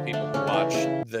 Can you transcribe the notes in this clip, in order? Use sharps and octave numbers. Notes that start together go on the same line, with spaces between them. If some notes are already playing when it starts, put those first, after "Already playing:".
Already playing: D3 F3
A3 D4
C#3 C#4
D4
E3 D#4
C#3 E4